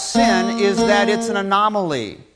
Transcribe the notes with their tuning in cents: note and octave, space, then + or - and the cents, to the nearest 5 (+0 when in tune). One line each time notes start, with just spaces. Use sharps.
A#3 -20
A#3 -25